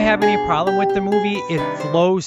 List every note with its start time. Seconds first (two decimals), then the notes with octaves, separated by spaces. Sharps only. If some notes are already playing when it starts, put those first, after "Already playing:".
Already playing: B2 G3 D4
0.22 G#4
0.67 G4
0.89 G4
1.12 G#4
1.35 B4
1.57 C3 D#3 G3 D4 B4
1.80 C5